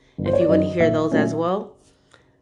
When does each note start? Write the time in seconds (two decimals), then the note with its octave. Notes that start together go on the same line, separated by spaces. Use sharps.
0.18 G1
0.26 C5
0.33 C#5
0.41 D5
0.49 F#2 D#3 F#3 D#5
0.80 A#1 E5
1.11 A#2 F#3 A3 C#4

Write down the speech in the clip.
if you want to hear those as well.